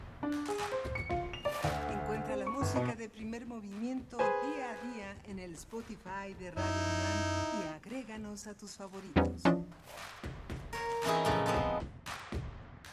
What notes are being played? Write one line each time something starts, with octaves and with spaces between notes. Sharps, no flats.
D4
G#4
C5
C#7
F4
F7
D5
D2
C4
C#6
G1
B2
G#4 B4 C5 G#5
F#2 D#4 E4
E2 F3 G3 B3 C#4 D#4
E3 F3 C#4 D4 D#5
A#4 C#5
E3 C4 C#4 D#4 E4 G#4
A2 C#3 F3
F3 G#3 B3 C4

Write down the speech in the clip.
Encuentra la música de primer movimiento día a día en el Spotify de Radio UNAM y agréganos a tus favoritos.